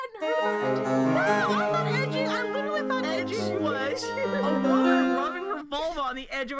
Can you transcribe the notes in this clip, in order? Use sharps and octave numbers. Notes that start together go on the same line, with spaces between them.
D#4
G#3
C3
C3
D#3
G#3
G#3
D3
G#3
D#4
G#4
G#3
C4
G#2
G#2
G#2
G#2
G#2
A#4
G3
C4
C4
F4